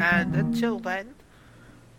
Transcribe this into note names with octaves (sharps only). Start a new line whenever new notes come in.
F#3
B3
D#3
A#3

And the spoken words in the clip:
And until then,